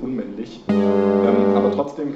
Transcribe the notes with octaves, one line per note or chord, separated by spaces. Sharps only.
G2 G#3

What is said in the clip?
unmännlich. Ähm, aber trotzdem